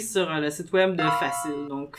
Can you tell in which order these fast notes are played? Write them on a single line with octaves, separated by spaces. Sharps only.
F5 E6 C#6 B5